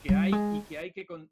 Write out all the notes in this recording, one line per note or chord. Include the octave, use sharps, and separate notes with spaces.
G3
G#3